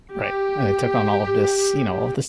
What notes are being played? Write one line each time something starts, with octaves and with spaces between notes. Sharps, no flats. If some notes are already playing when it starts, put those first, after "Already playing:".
G4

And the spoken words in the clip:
Right. And they took on all of this, you know, all of this